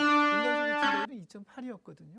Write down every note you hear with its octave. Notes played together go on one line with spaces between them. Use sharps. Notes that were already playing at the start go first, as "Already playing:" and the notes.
Already playing: D4
C#4